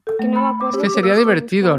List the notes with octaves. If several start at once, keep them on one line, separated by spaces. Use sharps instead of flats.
A4
A3
B5
B5
D6
G4
D6
E6
D6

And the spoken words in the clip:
que no me acuerdo. Es que sería divertido.